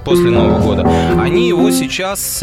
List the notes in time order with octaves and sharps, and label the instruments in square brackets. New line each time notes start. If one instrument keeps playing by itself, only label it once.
[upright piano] F3
E1
E1
E2
F3
F3
C4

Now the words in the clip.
после да. Нового года, они его сейчас